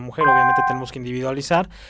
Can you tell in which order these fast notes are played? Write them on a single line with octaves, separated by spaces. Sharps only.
C6 G6 G5 F#5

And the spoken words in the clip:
mujer. Obviamente tenemos que individualizar